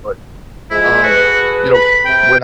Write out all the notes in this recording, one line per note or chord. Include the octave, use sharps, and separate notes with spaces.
F3 G#3 E4
F#4 G#4 A4 B4
B5
C3 G5